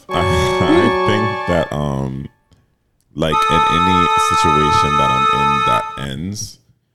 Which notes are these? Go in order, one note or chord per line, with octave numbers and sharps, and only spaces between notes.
F#3 D5 G#5 A5 C#6
A4 D#6